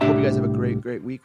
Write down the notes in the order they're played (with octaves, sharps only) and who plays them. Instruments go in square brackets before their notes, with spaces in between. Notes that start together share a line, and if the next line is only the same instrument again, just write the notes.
[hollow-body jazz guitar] C2 A2 D4 G4 E5 A#5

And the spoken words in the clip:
Hope you guys have a great, great week.